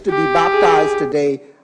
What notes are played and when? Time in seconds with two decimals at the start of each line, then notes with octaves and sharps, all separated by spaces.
0.10 G4
0.52 G#4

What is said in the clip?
to be baptized today,